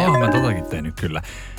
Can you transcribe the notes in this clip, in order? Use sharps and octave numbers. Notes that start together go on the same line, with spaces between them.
F#4
D#5
C#5
D4
E4